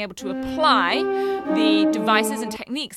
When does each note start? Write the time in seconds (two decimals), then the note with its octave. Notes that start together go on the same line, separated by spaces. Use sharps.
0.22 C4
0.90 G4
1.42 C#4 D#4
1.93 A3